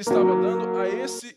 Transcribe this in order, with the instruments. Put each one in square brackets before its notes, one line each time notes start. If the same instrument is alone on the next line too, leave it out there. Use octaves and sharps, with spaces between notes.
[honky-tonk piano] F#3 A#3